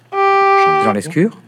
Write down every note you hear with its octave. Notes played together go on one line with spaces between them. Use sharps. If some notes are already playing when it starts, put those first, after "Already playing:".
G4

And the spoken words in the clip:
Jean Lescure, Jean Lescure.